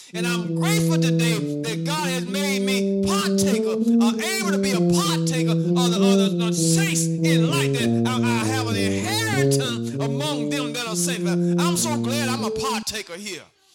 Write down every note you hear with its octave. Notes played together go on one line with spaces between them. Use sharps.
F3
E3
D3
E3
F3
G3
G3
A3
A#3
A3
G3
F3
E3
E3
F3
G3
F3
E3
E3
E3
C#3
A#2
A#2
A2
G2
A2
C#3
A#2
C#3
D3
F3
F3
A#2
A3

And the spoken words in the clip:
And I'm grateful today that God has made me partaker, uh, able to be a partaker of the, of the, the saints in life. That I, I have an inheritance among them that are saints. I'm so glad I'm a partaker here.